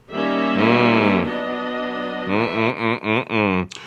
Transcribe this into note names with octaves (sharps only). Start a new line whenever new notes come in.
D#3 G3 A#3 C#4 E5
F#3 B3 D4 D#5
E3 E5